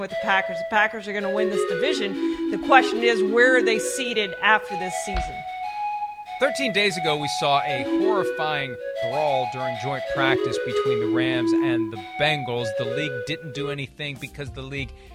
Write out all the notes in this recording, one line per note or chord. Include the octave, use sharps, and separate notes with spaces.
E5
C#5
E5
C#5
F#4
G#4
B4
F#4
C#4
E4
E4
C#4
E4
G#4
F#4
E4
F#4
F#4
C#4
E4
F#4
B4
C#5
B4
B4
G#5
F#5
E5
F#5
F#5
F#5
G#5
F#5
E5
F#5
G#5
F#5
G#5
F#5
C#5
C#4
E4
F#4
B4
C#5
E5
G#5
F#5
G#5
E5
F#5
E5
C#5
E4
F#4
G#4
C#5
B4
G#4
G#4
E4
F#4
E4
F#5
C#5
C#5
G#4
B4
G#4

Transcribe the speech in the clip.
with the Packers. The Packers are going to win this division. The question is, where are they seated after this season? 13 days ago, we saw a horrifying brawl during joint practice between the Rams and the Bengals. The league didn't do anything because the league